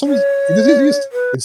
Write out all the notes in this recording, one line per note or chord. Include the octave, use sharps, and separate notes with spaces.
C#5
B4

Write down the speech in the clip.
são, eles existem. Eles